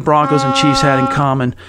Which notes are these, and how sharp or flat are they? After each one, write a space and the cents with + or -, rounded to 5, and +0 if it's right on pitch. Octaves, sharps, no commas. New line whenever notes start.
C#4 -35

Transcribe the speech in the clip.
Broncos and Chiefs had in common,